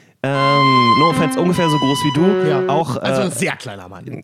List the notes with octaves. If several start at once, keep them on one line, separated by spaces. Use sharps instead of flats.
C6
C4
B5
F#3